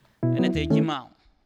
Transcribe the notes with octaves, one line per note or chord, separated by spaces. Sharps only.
B2 E4
F#3 B3
D#2
D#3 A3 C#4